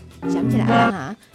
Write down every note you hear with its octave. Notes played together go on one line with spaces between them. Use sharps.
F3 C#4 G4 A#4
B2 A3
F#2 D3 F3 A#3 C4 A4